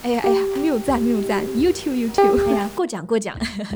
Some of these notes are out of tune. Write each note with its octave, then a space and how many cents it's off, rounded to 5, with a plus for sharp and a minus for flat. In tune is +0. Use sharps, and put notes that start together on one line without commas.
G4 -5
G4 +30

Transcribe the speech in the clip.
哎呀哎呀，谬赞谬赞，You too you too。哎呀，过奖过奖，